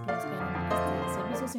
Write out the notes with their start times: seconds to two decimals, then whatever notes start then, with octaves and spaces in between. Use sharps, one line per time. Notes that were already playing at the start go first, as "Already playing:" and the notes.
Already playing: A#2
0.08 A3 D5 F5
0.24 D3
0.40 F2
0.55 F2
0.70 A3 C5 D#5
0.85 D3
1.01 F2 C5
1.17 F2
1.32 A#3 A#4 D5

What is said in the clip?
que buscaron este servicio se